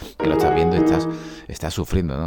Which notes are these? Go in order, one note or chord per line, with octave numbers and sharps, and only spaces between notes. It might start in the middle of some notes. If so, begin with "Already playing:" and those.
E3 A#3 D#4 A#4
G#4
F#4
G#4
E3 A#3 D#4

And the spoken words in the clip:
que lo estás viendo y estás, estás sufriendo, ¿no?